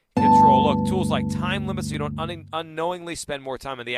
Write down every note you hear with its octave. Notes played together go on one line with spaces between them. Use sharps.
D2 G2 B3 A5